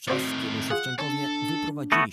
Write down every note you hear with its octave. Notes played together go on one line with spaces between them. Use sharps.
A2 D#3 C4 F#4 C5 D5
F4 G#4 F#5
C#4 D4 A4
A3 B3 F#4